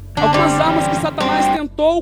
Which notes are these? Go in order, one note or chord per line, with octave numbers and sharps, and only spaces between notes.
D3 D4
G3 C4
D3 E3 C#4
G3 C4 D4 F#4